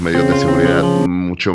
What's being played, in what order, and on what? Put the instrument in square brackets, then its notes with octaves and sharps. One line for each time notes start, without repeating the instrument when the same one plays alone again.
[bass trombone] C#3 [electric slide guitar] C4
[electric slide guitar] F4
C4
F3
F3